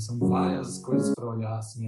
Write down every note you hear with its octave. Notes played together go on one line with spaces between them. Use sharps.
F#2 C#3 F#3
C#3 G#3 C#4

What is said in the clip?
São várias coisas para olhar, assim.